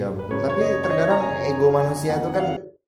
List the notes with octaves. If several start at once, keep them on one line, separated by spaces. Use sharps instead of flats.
B4
F#2 C#3 C#5
C#5
D#5
C#5
D#5
A#5
F#2 C#3 G#5
G#5
F2 D#3 F#5
F#5
F5